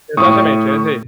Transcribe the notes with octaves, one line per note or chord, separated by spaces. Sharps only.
A2 C#6 D#6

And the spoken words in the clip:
exatamente, é isso aí.